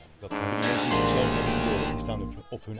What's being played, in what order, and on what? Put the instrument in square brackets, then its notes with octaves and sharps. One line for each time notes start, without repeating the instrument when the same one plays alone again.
[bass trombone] G#2 [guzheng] D4
[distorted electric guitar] D2
[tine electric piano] A1 A#3 C6 [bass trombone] D#2 [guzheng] G#3 C5 B5
[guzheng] G5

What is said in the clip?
Dat hebben die mensen natuurlijk zelf helemaal niet door, want die staan op, op hun